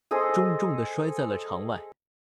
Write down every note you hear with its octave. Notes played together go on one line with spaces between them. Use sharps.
G#4 A4 C5 D#5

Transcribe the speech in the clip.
重重的摔在了场外。